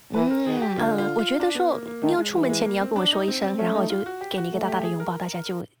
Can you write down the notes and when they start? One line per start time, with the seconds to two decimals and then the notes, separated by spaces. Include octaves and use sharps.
0.15 E3 B4
0.30 A#4
0.46 D#3 G#4
0.56 F#4
0.62 G4
0.78 D3 F4
0.98 F4
1.19 F4
1.40 D4
1.55 B3
1.72 A#3
1.86 A#3
2.02 D#3 A3
2.18 G#3
2.34 E3 G3
2.49 G#3
2.65 A#3
2.81 C4
2.96 D4
3.12 D#4
3.28 C4
3.43 C4
3.58 A3 C#4
3.75 D#4
3.90 F4
4.06 F#4
4.21 G4
4.38 F#4
4.52 A3
4.68 G4
4.84 G#4
5.00 A#4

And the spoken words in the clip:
嗯嗯，我觉得说你要出门前你要跟我说一声，然后我就给你一个大大的拥抱，大家就。